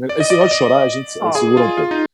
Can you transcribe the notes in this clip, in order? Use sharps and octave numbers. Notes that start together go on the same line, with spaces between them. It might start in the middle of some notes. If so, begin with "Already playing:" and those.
D5
D#5
D5
D#5
D5
G#4
F4
F4
D#4